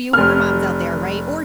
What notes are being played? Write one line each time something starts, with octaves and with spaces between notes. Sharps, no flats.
F1 F6